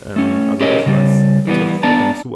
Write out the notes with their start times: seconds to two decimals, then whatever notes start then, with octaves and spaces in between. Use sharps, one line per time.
0.16 A3 C#4
0.61 C#4 G4 G#4 A#4 C#5 D#5
0.86 C#3 G3
1.47 E3 G3 A3 B3
1.83 B3 D4 D5 A5 A#5